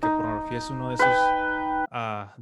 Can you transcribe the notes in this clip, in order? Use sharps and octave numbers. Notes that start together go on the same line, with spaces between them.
D#4
B4 G5